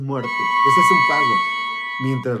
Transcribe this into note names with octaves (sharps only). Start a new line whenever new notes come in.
B5 C#6